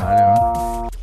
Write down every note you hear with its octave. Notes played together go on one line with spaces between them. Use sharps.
A#3 F5
A#3
A#2
A#2